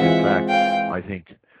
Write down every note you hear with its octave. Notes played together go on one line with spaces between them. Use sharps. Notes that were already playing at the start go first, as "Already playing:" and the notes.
Already playing: E3 G#3 C4 F4 E5 F#5
F5 G5